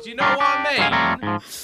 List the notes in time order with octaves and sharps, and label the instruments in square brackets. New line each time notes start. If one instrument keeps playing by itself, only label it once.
[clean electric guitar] G3 D4 F4 G4 A#4
D4 G4
G2 F#3 G#3 E4 F5 G#5
F2 G3 A3 F4 C#5 A#5
G#2 F3